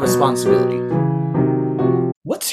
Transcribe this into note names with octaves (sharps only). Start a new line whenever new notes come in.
B2 F#3 F#4
B2 F#3 G4
C#3 E3
C3 D#3 F#3
C3 F3 F#4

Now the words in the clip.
responsibility. What's